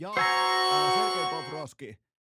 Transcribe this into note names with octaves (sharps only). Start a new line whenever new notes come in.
F#4 C5 G#5 A#5 C#6 E6